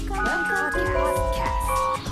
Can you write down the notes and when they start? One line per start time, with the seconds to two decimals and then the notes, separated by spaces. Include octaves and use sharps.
0.18 G#5 D#6 F#6
0.50 A#4 G#6
0.74 D4 F#4 C#5 C6
0.94 C5 E5 B5 D7
1.40 A#5 B5
1.68 C5 C#6 D6 D7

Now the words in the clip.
Welcome, Welcome to podcast.